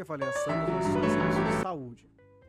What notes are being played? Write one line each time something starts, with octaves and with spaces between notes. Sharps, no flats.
C#5
D5
A1 E5
F#3
G2
B4
A3 C#5
A1
F#3 G4
A4